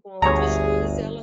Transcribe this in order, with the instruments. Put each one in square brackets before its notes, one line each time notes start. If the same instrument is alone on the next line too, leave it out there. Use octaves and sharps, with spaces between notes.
[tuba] G1 [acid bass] D2 [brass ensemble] G4 G#4 [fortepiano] C#5 A#5